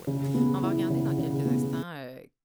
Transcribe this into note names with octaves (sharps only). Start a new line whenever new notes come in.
C#3
B3
E4
C#3
C#3
B3